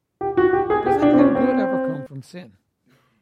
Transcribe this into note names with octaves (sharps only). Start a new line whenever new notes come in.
G4
F#4
G4
G#4
G4
D4
C4
C#4
C4